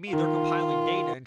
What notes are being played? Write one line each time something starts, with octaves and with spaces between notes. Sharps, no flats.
D#3 F4